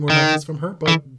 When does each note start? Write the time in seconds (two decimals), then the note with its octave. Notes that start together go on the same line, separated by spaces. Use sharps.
0.10 D#3
0.88 E3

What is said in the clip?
more matches from her, but